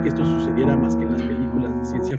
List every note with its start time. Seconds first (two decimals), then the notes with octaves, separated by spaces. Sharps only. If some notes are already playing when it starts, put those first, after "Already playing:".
Already playing: D#2 E3
0.21 E3
0.64 D#2
1.07 B2
1.50 B2
1.93 F#3